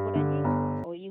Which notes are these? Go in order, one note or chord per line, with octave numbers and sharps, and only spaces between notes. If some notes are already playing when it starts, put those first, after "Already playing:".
Already playing: G2
D3
G1